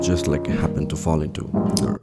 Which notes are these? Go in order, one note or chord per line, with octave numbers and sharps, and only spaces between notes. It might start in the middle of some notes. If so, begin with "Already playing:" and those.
Already playing: F2 C#3 F3 D#4
G2 D#3 A#3
A#1 G#2 G3